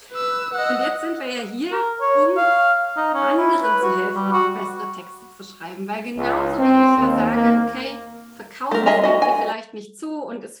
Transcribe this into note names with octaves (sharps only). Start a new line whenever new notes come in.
B4 E6
D#5 F#5
A#4
C#5
F5
D#4
C#4
E4
B4
F#4
G3
F#4
C#2
C4
D#2
A#3
A3 A#4
G#4 D#5 E5 G#5 A#5
F#4 D#5
G#5